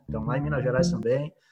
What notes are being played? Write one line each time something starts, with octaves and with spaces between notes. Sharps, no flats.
D2
D3
D2
D3
D2 F3